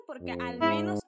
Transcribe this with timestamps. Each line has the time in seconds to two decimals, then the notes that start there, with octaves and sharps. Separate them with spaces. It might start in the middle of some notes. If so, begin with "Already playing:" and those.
0.21 F2
0.61 G#2 E4